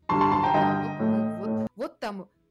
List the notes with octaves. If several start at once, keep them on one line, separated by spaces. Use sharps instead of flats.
G2 D3 G3 A5 C6
A5 C6
A5 C6
G5 A#5
G2 D3 G3 D#5 G5
A2 A3
A2 A3